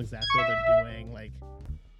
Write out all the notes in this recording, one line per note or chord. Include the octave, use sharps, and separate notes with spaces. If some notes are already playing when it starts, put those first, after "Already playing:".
G#6
C#6
E5